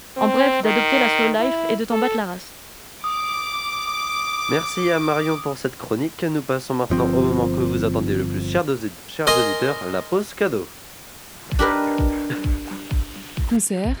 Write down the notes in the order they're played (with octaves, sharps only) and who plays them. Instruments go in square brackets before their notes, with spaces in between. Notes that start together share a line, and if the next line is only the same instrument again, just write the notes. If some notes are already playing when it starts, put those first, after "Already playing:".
[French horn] C4
D#3
E4
A4
[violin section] D6 [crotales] D#6
[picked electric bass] G1 F3 C4
[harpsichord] A#4 D#5 G#5 A#5 C6
[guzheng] D4 G4 A#4 B4 D#5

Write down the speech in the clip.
en bref, d'adopter la slow life et de t'en battre la race. Merci à Marion pour cette chronique. Nous passons maintenant au moment que vous attendez le plus, chers, chers auditeurs, la pause cadeau. Concerts,